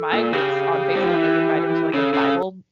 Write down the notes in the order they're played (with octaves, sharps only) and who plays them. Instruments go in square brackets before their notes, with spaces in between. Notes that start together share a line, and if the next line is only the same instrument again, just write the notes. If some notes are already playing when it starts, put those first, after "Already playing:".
Already playing: [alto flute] A4
[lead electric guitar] A#2
[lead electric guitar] C#3 [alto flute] G4
[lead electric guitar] G3
F3
E3
[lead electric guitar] C#3 [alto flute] A4
[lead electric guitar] C#3